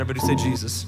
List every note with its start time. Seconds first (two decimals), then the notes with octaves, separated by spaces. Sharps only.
0.19 A5
0.22 F1 F2 C#3 F3 A#5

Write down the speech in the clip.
Everybody say, Jesus,